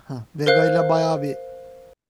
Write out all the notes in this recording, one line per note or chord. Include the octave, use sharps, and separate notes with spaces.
A#4 C5 F5 F#6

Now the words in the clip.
Ha, Vega ile bayağı bir